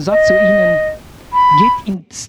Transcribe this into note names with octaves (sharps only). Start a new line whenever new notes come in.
D#5
B5